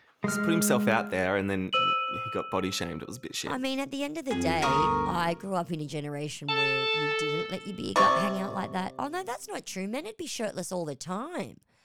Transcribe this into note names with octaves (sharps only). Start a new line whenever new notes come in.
G#3 F6
C5 E6 D#7 F#7
F2 G#4
G1 D2 A#4 C#6 D#6
A4 A5
C3 D5 C#6